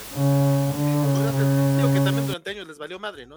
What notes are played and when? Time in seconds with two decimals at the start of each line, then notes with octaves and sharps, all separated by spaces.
0.14 C#3
0.74 D3
1.03 C#3
1.32 C#3